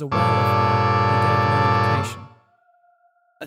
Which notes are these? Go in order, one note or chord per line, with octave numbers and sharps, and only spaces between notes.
G2 A#2 A4 C#5 D5